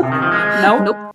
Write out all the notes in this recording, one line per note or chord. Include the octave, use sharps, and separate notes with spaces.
C3
D#3
F3
G#3